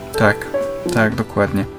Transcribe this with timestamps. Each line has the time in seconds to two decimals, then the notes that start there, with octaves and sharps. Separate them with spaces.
0.14 A4
0.54 C#5
0.86 F3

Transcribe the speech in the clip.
Tak, tak, dokładnie.